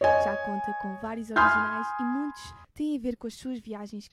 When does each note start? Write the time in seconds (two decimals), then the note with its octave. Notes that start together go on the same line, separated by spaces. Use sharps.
0.01 C#5 D#5 G#5
1.36 G#5 B5 C6 D#6 F6 G6